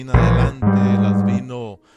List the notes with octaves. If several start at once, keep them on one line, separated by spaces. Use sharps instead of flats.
A#1 E3
G#2 G3